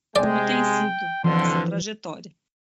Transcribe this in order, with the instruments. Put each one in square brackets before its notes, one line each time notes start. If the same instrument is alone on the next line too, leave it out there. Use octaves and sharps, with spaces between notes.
[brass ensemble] C3 G#3 [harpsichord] D5 [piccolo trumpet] G5
[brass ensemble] F2 B2 D3 [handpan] E3 F3 [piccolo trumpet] C6